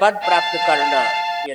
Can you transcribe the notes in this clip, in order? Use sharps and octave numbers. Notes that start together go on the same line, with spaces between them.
F5 A5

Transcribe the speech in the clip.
पद प्राप्त करना यह